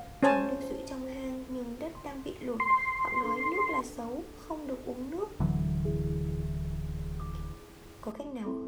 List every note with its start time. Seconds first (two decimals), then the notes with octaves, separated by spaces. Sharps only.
0.23 C#4 C5 G#5 A5
2.60 C6
5.40 D1 D3 E3 F#3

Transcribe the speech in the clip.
Chúng được giữ trong hang, nhưng đất đang bị lụt. Họ nói nước là xấu, không được uống nước có cách nào